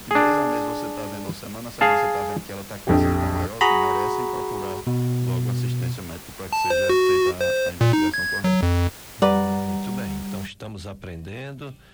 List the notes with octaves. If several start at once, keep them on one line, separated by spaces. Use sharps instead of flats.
D4 G#4
G#4 F5 A5
A#1 F2 G4
F#4 G#4 A#5 B5
B2
A5
C5
F#4
C5
A#2
D#4
G#6
F#3
F2
G3 B4 D5 F#5 A#5